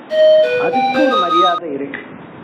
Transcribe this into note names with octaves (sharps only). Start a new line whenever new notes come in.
D#5
B4
G5
C5
D#6
D#6